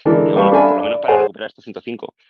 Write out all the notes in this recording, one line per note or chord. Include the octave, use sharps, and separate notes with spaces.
D3 E3 G#3 A4 A#4 D5
G3 B4 F5 A5 B5 C#6
D4 A4 E5 F5 G#5 B5
D5
G#4 A4 C5 C#5 F#5 G#5